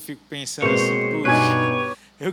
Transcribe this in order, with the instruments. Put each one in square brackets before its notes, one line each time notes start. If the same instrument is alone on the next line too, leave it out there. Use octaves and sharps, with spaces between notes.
[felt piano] B2 G#3 C4 [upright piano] A#3 [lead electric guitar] C5 C#5
[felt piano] G2 D#4 [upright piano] B2 G#5 G#6 [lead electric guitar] G4 B4 [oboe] C#5